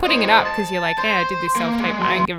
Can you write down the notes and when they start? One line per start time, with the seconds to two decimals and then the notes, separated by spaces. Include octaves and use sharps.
0.05 C5 D#5
0.46 A5
0.98 C5
1.56 A#3
1.80 G#3
2.00 F#3 C6